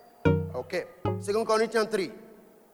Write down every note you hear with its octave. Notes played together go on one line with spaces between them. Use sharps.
F#2 D#3 F#3 A#4
G#2 F#3 G#4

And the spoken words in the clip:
Okay. 2 Corinthians 3.